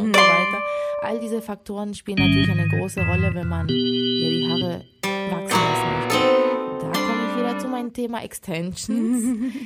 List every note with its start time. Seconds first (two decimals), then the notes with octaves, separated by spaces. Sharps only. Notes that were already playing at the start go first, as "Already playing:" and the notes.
0.14 D5 C6
2.18 A1 G#2 D#3 G3 C#4
2.45 G#2 D#3
2.98 F2 G#2 E3
3.43 F2 B2
3.69 B2 B3 G4
5.03 G3
5.51 A#2 B3 E4 F#4 A#5
6.10 C4 D#4 A4
6.94 G3 D4 C6